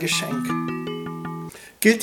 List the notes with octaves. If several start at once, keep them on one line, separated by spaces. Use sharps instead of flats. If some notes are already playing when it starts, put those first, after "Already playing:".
E3
B3
E3 E4
E3 F#4
E3 G#4
E3
E3